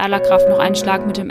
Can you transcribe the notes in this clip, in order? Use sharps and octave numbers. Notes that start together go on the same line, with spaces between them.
B2 C#5
B3
G#2
G#3
E2 B4
E2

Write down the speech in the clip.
aller Kraft noch einen Schlag mit dem